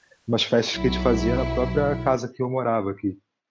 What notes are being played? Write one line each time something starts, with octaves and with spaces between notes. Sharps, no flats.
B1 F#3 E4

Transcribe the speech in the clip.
Umas festas que a gente fazia na própria casa que eu morava aqui.